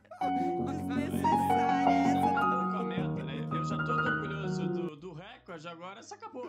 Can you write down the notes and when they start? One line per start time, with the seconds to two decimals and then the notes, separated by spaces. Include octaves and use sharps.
0.21 F#2 F#5
0.39 F3
0.59 F#1
0.77 F#2
0.95 F#1
1.13 F#1
1.24 A#5
1.31 F#1 G#5
1.50 A#3 F#5
1.68 F#2 F#5
1.87 F#2 F5
2.05 F#1 F#5
2.23 A#3 G#5
2.37 F6
2.41 F#3 D#6
2.59 F#3
2.79 A#3
2.97 D#2
3.15 D#2
3.33 A#3
3.51 D#2 D#6
3.71 D#2
3.79 F6
3.89 A#3 D#6
3.98 F6
4.06 D#2 F#6
4.25 D#2
4.43 F#3
4.62 F3